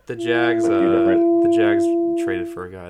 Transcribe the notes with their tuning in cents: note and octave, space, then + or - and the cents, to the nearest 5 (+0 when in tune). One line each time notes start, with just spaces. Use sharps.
E4 +45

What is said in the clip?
the Jags uh different- the Jags traded for a guy.